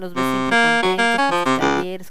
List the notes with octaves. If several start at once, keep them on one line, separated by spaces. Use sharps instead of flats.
C3
A#3
F#3
A#3
C#4
F3
C3
C#2